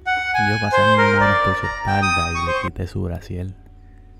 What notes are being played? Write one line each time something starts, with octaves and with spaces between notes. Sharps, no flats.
F#5
G#5
C5
A#4
D5
A#5
G5
D#6
C#6
C5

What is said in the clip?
Yo pasé mis manos por su espalda y le quité su braciel.